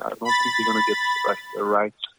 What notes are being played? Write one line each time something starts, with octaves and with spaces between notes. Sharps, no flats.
B5 A6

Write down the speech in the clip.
I don't think they're going to get like a right